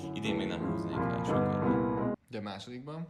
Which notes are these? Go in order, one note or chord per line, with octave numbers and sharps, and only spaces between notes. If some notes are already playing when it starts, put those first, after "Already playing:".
Already playing: F#2 D3 E4
D#2 C#3 E3 A3
G#2 F3 G#3 C#4 E4
C2 A#2 F3
G2 D3 G3 B3 D#4
C2 A#2 G3 B3 E4
B2 G#3 C4